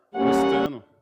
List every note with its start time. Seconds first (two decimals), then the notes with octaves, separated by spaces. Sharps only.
0.15 G3 A#3 C#4 F#5